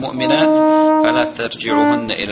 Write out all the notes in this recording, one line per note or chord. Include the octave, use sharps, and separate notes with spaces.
D#4
D4